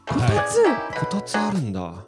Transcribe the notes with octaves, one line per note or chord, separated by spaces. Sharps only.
C#3 A3
G#4 D5 F#5 G#5
D#3 C#4 E4 G4
B2 B5
F#3 D4 G#4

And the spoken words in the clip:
こはい、たつ？こたつあるんだ。